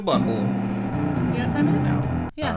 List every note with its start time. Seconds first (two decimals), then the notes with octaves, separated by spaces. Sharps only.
0.13 A#2 G3 C4
0.92 F2 D3
1.15 G#1 D#2 B2 F3
1.37 E2 A2
1.58 C3 E3 G3 D4
2.03 E2 B2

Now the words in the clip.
butthole. You know what time it is? now, Yeah.